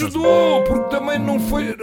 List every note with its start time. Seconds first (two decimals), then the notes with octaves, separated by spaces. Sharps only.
0.24 G3 C5
0.69 A#3
1.14 A2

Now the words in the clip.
Ajudou, porque também não foi.